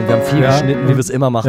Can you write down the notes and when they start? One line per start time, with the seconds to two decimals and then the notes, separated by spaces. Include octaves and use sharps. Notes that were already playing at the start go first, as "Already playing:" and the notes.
Already playing: F#3
0.09 C#3 C#5
0.26 C#2
0.42 F#3
0.58 F#3
0.74 B2